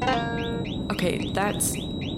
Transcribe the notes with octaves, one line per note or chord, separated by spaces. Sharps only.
B3
C4
A#3